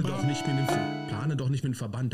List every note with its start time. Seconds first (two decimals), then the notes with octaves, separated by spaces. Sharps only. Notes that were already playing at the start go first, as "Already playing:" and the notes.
0.18 D4 E4 F#5
0.69 D3 G#3 F4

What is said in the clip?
Plane doch nicht, mit dem, plane doch nicht mit dem Verband.